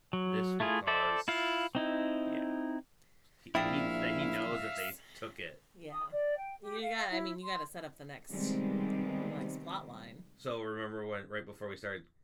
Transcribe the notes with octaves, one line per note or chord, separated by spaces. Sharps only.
F#3
A3 E4 F4 G#4
A4 C5 D5 E5
E4 F4 F5
C4 D#4 E4
A#1 E4 D5 E5 F5 G5 D#6
D#6
D5
G5
G4
F5
E4
C6
C3 D#3 G3 G#3 B3 C4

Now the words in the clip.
this will cause yeah He- and he that he Of knows that they took it Yeah. You got I mean you gotta set up the next the next plot line. so remember when right before we started